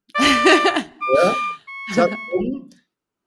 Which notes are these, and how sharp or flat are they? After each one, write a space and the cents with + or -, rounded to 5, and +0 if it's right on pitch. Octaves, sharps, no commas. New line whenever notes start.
D5 +15
D6 +35
C#6 -15